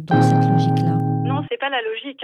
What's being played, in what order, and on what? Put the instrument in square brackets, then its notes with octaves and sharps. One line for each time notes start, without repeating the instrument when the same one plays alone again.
[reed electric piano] A#2 D#3 C4 D#4 G#4 G5